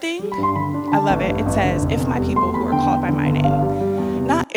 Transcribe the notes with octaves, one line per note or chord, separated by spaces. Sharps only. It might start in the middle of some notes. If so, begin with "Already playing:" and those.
G3
B5
G2
C6
D3 B5
D4
B5
D3 A5
A1
G2
A1
D3
F1
E2
G3
A3 C6
E2 B5
D3 G5
E2
D3
G1
G2 F5
G3
G3
E2
C3